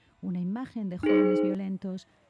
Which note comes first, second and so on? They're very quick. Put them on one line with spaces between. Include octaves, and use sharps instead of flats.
D#4 G#4 C5